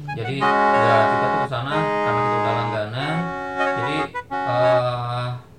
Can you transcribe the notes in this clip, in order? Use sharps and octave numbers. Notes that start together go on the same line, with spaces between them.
G#5
F#5
G#3 C#4 F#4 D#5
C#5
G#3 D#4 G#4 D#5
C#4 F#4 F#5
D#5
C#5
B4
G#4
B4
C#4 F#4
C#5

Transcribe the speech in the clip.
Jadi nggak kita tuh ke sana karena kita udah langganan, jadi eh